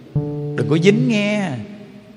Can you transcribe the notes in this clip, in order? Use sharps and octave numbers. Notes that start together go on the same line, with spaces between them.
D3